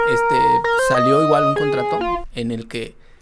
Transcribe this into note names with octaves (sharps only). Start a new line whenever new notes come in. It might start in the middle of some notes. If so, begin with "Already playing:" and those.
Already playing: A#4
A#4
C5
D#5
G#4
F4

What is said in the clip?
Este salió igual un contrato en el que